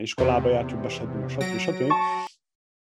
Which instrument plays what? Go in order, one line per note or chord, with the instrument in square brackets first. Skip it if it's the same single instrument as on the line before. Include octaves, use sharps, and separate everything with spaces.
[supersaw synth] E2 C3
F#3 A#6 D7
[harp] A5 C#6 A6